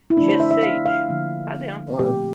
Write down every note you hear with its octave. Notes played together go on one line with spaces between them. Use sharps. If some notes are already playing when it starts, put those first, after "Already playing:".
E4
D3 F3 A3 D4
C5
E5
E5
F5
F5
D3 F3 A#3
A#2 F3 A3 C4 G4